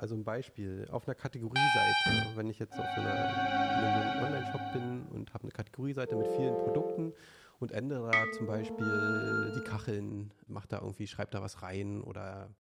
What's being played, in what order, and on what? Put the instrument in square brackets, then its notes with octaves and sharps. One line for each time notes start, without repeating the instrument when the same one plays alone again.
[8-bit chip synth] G5 [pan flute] G#5
[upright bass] F2 A2
[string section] G#1 G#2 C#4 F#5 G5
[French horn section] F3 G3 A4
[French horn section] A3 A#3 A4 [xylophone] D#6 B6 C#7
[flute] F6